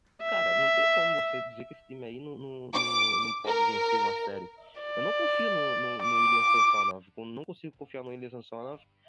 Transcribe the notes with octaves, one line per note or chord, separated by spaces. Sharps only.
E5
D6
A#4
D5
D6